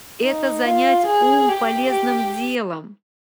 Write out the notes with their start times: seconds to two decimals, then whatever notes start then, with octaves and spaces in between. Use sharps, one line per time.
0.23 D#4
0.65 F4
1.06 G#4
1.48 G4
1.90 G4